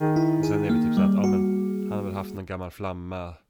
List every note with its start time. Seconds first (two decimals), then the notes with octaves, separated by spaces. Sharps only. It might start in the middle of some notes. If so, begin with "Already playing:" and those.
Already playing: D#3 G#4
0.16 E4
0.43 G#4
0.70 A#3
0.97 G3
1.24 F#4